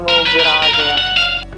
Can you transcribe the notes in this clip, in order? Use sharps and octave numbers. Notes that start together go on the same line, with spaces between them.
A#4
B4
A#4
B4
A#4
F5
F#5
F#5
F5